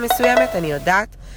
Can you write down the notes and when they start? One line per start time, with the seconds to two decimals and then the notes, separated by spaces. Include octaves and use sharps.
0.10 F#5
0.23 E5
0.37 E5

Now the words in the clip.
מסוימת, אני יודעת